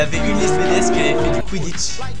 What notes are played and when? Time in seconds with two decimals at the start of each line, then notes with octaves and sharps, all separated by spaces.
0.11 D#3 G3 A#3 D4
0.41 F#4
0.70 F4
0.97 E4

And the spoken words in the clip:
avait une liste BDS qui avait fait du Quidditch